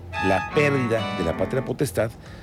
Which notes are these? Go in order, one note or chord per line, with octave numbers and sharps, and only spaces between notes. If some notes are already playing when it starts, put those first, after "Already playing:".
E5 G#5 A5 D#6
A2 F#3 F#4
G2 G#3 B4 D5 E5 F#5
C3 A3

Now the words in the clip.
la pérdida de la patria potestad,